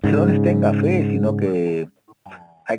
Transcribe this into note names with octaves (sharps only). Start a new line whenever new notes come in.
G#2 C#3